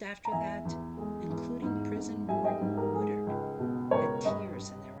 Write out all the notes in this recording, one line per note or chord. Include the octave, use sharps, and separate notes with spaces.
A#5
E2 E5 G#5
E2
G#3
E2
G#2
G#2
G3 E5 G#5
D#5 G5
G#2
G4 A#4
G#3 G#4
C#2
B2
C#2 A#4 C#5
G2 B4 D#5
G2